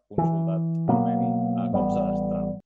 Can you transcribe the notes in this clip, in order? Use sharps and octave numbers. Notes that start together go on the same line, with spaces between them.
E3
B2 F#3 A#3 B3
A1 G3 B3